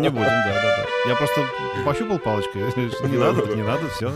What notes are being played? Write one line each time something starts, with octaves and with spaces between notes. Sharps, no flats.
E5 G5
D5 F5
B4 D5
G4 B4
F4 A4
G4 B4
G4 B4
A4 C5
B4 D5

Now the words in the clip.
не будем, да, да, да. Я просто пощупал палочкой. Не надо, не надо, все,